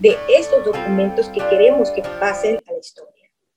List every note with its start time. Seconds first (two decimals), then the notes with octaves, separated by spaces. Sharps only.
0.08 A2 A3 D4
0.73 G3 C4 F4 A4
1.39 G3 D4 F4 A4
2.04 F3 D4 G4